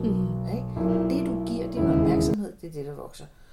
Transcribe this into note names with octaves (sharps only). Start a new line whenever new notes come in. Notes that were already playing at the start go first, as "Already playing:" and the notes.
Already playing: B1 B2 F#3 A#3 F#4
B1 A#2 F#3 A#3 E4
E1 D#2 C#3 G#3 E4
G#4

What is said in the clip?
Mm. Ikke? Det du giver din opmærksomhed, det er det, der vokser.